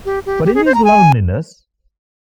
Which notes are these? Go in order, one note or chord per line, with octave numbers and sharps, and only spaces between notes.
G4
G4
G4
G#4
C5
A#5
G#5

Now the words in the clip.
But in his loneliness,